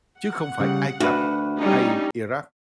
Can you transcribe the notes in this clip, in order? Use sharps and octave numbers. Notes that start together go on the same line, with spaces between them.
F#5
C#3 G3
D2 F#4 B4
G3 C#4 D#4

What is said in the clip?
chứ không phải Ai Cập hay Iraq,